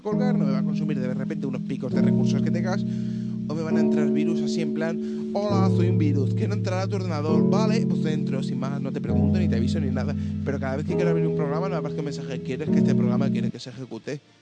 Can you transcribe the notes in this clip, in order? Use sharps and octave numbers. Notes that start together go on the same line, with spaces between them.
E3 G#3 D#4
B2 F#3 A3 D#4
A3 D#4 F#4
A2 F#3 B3 E4 A4
C#3 F#3 A3 E4 A4
F#2 D#3 G#3 B3
E3 B3 D#4 G#4
B2 F#3 A3 D#4